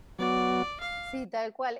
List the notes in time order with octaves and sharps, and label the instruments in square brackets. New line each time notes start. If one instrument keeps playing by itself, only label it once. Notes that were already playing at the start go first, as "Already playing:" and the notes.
[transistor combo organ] F#3 B3 F#4 [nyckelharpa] D5
[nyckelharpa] F5